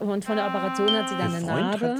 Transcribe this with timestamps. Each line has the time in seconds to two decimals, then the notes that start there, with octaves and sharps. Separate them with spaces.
0.25 C4
0.88 G7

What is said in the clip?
und von der Operation hat sie dann Ihr eine Freund Narbe.